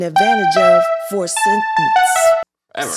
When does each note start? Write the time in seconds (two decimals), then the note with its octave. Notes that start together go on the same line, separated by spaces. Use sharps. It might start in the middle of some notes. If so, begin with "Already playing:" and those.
0.16 G5
0.56 E5
1.36 A5
1.77 A5
1.96 F#5
2.16 E5